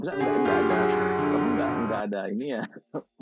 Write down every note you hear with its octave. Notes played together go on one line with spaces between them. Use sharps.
G4
D3 F#4 G#4
F#2 F4 G4
G4
F#3 F#4 G#4
F#2
D3
F#2
B2